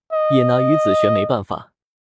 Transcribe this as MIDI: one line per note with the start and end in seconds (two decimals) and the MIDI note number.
0.13 1.38 75